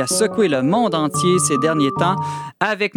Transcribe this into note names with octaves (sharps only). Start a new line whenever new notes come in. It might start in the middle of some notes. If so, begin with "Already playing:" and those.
Already playing: D#6
F#3
F#4
C4
A4
F#3
D3 D6
D3 D#6
D6
A#3 D#6
G3 D6
D3 A#5
D3 A#5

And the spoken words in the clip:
a secoué le monde entier ces derniers temps. Avec